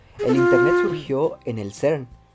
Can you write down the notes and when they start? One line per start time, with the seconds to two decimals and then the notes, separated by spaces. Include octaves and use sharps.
0.19 G#4
0.27 A4
0.35 F4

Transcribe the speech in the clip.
El internet surgió en el CERN